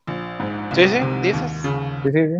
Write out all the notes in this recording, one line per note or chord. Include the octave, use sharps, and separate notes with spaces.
A#1
G#2
C2
C3
D#2
C#3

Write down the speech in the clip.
Sí, sí, dices. Sí, sí,